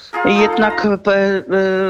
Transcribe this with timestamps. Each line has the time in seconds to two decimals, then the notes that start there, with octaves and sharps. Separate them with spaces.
0.13 F4 G#4 A#4
0.35 D#4 A4
0.52 F4
0.70 A#5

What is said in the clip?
jednak e, e,